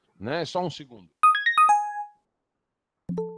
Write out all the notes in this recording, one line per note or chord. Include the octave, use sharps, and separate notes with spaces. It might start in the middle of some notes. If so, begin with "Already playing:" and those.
D#6
G#6
A#6
D#6
G#5